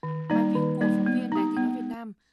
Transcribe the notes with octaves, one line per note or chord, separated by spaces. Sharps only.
D#3
G3 A#3 D#4
D#3
G3 A#3 D#4
B3
D#4 G4
B3